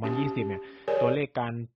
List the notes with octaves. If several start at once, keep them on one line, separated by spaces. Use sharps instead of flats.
C#4 G4
G4 G#4 A#4 C#5 D5 G#5